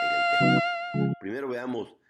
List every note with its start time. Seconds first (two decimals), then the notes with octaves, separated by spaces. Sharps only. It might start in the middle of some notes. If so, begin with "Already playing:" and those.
Already playing: F5
0.40 C#3 F#3 B3 D#4
0.94 C#3 F3 G#3